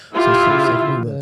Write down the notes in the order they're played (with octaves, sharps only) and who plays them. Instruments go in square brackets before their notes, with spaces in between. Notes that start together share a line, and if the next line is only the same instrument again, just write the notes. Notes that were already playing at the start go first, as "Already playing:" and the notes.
[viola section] E4 F4 G4 E5